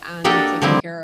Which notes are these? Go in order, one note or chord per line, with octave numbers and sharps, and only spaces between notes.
A#3 D4 F#4 G4 A4 D#5
D3 D#3 F3 G3 C4 E4